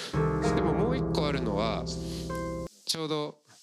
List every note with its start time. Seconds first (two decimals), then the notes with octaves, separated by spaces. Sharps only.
0.13 C2 D#3 A4
0.42 E1 G#3 G#4 A#4 F5 A#6
2.30 C5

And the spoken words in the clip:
でももう一個あるのはちょうど